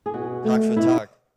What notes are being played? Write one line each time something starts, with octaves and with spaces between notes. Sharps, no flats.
G#4
B2 F#4
A3
B2 E4